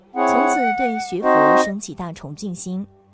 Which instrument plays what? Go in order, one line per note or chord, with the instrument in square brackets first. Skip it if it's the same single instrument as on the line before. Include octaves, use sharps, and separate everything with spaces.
[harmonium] C4 E4 G#4 C#5 [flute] F#5
[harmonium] C4 D#4 F#4 C5 [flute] D#5